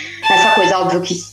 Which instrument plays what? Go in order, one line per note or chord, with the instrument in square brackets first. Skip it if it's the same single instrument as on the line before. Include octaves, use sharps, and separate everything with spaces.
[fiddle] A5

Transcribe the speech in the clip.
nessa coisa, óbvio que